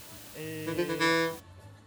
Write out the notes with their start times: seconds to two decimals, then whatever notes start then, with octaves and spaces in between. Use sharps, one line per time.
0.67 E3
0.77 F3
0.89 E3
1.00 E3